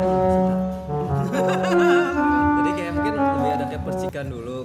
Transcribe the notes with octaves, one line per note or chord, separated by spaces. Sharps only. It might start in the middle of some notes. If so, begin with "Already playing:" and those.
Already playing: F#3
D3
C#3
F#3
F4
D4
D4
C#4
B3
F#3